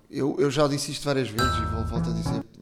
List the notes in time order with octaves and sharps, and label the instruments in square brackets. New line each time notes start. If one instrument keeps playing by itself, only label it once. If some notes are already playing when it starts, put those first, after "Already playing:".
[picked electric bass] G1 D#2 A#2 [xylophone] E6 G6
[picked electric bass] A1 E3
B2 E3 C#4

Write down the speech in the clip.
Eu, eu já disse isto várias vezes e vou, volto a dizer,